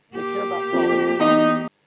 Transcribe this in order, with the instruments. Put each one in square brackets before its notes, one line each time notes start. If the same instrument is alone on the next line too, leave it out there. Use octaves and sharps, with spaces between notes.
[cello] A#3 G4
[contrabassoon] F2
[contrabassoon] E2 [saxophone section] D#4